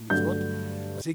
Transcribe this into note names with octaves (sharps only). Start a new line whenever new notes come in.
G2 D3 F#3 A3 G6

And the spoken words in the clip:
mitzvot. Así